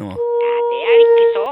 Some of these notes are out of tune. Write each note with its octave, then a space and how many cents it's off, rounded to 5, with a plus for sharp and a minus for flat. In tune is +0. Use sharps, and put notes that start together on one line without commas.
A#4 +30
A#4 -5